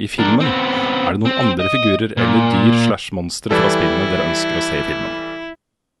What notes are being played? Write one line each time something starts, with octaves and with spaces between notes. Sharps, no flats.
D4 A#4
B3 C4
C4
D#5
A#2
E3 G3 E4 A4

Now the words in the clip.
i filmen. Er det noen andre figurer eller dyr slash monstre fra spillene dere ønsker å se i filmen?